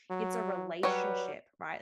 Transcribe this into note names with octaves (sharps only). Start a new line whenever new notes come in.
F#3
F#3 G3 B4 C#5